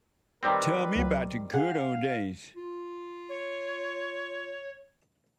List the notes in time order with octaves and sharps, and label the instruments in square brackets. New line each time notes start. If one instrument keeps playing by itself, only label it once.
[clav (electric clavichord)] D#3 G3 C4 [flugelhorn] B4
[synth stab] C#2 F#3
[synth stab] G#4 F#5 G#5 [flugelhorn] F5
[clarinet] F4
[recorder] C#5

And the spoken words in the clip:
Tell me about the good old days.